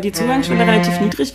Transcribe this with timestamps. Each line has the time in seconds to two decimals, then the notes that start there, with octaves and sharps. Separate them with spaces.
0.15 E3
0.47 F3